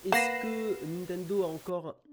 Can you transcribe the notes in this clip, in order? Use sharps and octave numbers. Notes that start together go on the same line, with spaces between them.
A#3 B4 F#5 A#6 C7 E7